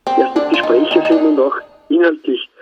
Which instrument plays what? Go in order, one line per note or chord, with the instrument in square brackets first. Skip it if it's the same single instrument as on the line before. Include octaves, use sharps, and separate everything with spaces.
[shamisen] C4
D3 D4
F4
D#3 D#4
D#3 D#4
D#4
D4